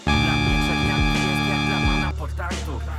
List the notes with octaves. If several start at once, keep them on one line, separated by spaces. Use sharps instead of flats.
D2 G#5 D6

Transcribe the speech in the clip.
Dla mnie Czerniaków jest jak dla pana portartu